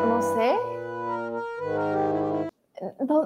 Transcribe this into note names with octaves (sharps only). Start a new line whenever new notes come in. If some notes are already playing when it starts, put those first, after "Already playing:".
Already playing: G2 E3 B4
A#2
A#4
A#4
G#2 D#3 B4
A#4
G4
E4
G4
E4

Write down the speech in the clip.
no sé. No,